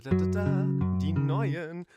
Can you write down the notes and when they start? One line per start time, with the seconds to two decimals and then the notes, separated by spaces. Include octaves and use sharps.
0.11 F#2 F#3
0.46 C#3
0.81 F#2
1.16 C#3